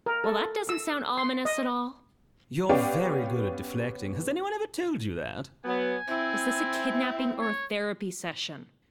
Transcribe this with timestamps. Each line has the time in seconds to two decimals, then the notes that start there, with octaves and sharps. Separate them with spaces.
0.06 A#4
0.24 A4
0.69 E6
1.17 C6
1.45 D#5
2.69 B3 C#4 G4 D5 F5 G5
5.65 F#3 B3 G#5
6.08 C4 E4
7.41 C#5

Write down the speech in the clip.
Well, that doesn't sound ominous at all. You're very good at deflecting. Has anyone ever told you that? Is this a kidnapping or a therapy session?